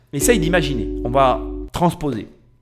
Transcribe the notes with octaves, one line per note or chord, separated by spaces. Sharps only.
G1 D4 F#4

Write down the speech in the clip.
Essaye d'imaginer. On va transposer.